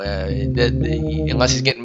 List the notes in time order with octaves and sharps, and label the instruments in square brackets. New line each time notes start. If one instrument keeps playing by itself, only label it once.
[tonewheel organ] D2
C3
D2
D#3
D2
C3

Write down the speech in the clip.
uh, the, the, unless he's getting